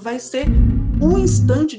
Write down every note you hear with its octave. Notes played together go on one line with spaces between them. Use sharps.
A#1 D#4
G#1 F2
C#4
F#1 F3
B3
G#2